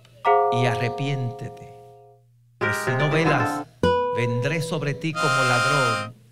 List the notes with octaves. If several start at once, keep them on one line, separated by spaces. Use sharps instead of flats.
G#4 C5 F5 F#5 A#5 D6
G#3 G4 A#4
C3
D5
E3
D3 G#3 C4 F5
A4
B4
C4 D#5 F5